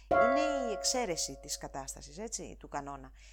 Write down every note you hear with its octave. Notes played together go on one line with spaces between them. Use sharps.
C#5 E5 F5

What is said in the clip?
είναι η εξαίρεση της κατάστασης, έτσι, του κανόνα.